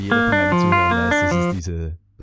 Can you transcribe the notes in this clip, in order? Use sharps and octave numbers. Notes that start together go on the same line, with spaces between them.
A#3
D4
F3
F4
A#3
D4
F3